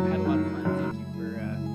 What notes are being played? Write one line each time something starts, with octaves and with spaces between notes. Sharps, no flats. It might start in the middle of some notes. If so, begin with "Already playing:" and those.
Already playing: F#3
D#3
F#2